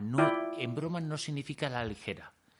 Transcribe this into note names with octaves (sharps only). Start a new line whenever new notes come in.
E4 F4 D5 G5